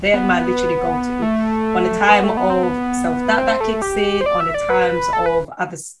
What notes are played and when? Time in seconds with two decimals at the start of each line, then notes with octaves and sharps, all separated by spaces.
0.14 B3
1.22 A3
2.09 B3
2.24 A3
2.37 B3
2.50 C4
2.63 B3
3.38 C4
3.60 A3
3.82 G4
4.21 C5
4.26 D5
4.40 E5
4.54 D5
4.70 B4
5.13 A4
5.26 B4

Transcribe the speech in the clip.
They're my literally go to. On the time of self doubt that kicks in, on the times of other